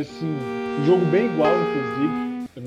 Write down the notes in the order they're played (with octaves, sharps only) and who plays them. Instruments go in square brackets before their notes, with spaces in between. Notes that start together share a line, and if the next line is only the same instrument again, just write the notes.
[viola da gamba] A#3 G4
[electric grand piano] G#4
[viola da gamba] B3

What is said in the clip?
assim, um jogo bem igual, inclusive.